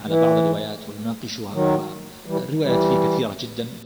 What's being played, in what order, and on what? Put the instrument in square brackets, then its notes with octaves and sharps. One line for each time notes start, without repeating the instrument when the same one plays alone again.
[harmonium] E3
D#3 F#3
E3 G3
E3 G3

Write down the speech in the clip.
على بعض الروايات ويناقشها والروايات فيه كثيرة جدا